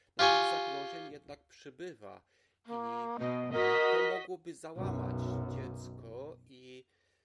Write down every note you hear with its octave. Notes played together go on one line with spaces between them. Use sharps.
F4 G4 C#5 G#5
A#3
B2 D#5
F#4 A#4 D#5 B6
B1 F#2